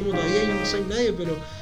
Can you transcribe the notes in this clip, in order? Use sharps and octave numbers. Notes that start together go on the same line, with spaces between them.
G#2 C#4 F4 G4 C#5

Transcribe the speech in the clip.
como todavía yo no soy nadie, pero